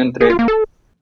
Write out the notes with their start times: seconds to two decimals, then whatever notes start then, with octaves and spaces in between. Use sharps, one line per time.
0.21 G#4
0.30 F4
0.39 A#3
0.48 A4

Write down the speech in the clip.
entre